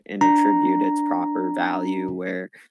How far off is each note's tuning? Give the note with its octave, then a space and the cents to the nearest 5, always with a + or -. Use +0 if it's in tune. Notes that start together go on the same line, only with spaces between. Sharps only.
D4 +0 A#5 +0